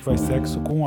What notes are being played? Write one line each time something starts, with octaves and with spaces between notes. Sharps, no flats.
D#2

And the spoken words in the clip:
que faz sexo com